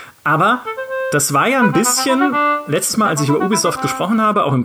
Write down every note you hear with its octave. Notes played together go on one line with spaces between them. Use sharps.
A4
C5
C5
B4
C4
B3
C4
E4
F#4
D4
C4
A3
E4
F#4
E4
D4
C4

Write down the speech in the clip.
Aber das war ja ein bisschen, letztes Mal, als ich über Ubisoft gesprochen habe, auch im